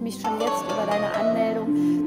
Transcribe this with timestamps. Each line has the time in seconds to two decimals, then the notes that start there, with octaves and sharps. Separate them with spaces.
0.24 D3 A4
0.40 D5
0.47 C#5
0.69 F3 D5
0.91 D#5
1.14 D3 E5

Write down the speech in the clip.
mich schon jetzt über deine Anmeldung